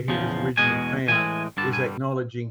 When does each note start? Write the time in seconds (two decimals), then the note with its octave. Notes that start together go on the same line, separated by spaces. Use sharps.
0.08 E2 C#3 F3
0.57 E2 B2 G#3 G#5
1.08 A2 E3 G#3 G#5
1.57 G2 D3 G3 A5
1.73 G#5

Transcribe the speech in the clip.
he was originally found is acknowledging